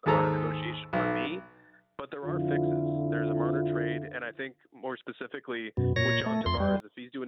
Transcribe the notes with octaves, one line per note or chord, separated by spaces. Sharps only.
D#2 G#2 G#4 A4 A#5
B1
F2 D3 F3 E4 F4
F#2 B2
A#2 C#5 A#6
A3
F2 C6
G3